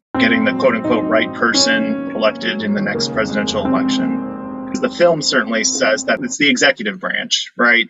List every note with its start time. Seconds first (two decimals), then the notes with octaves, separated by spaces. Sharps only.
0.14 A#1 C4
0.32 G#2
0.50 F#3
0.67 G#2
0.84 A#1 D#4
1.02 F#3
1.19 F#3
1.37 G#2
1.54 F#3 C#4
1.72 D#3
1.90 A#3
2.07 A#3
2.25 A#3
2.42 F#3
2.60 G#2
2.77 D#3
2.94 C#3 A#3
3.12 F2
3.29 G#3
3.47 F1
3.65 F1 C4
3.82 G#3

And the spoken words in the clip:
getting the quote unquote right person elected in the next presidential election? Because the film certainly says that it's the executive branch, right?